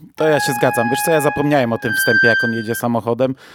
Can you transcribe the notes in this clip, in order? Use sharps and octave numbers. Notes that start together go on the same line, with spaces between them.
G#5
G6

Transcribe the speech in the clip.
to ja się zgadzam. Wiesz co, ja zapomniałem o tym wstępie, jak on jedzie samochodem,